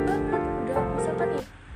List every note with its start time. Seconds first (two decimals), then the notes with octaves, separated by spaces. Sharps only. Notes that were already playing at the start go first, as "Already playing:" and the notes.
Already playing: F2 D3 F3 A3 D4 G4 A#4
0.32 F4 A4
0.76 C2 C3 F3 A3 A4 C5
0.97 G4 A#4
1.19 G4 A#4